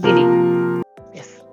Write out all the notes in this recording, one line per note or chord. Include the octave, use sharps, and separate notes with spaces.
C3 F3 A#3 F4 A#4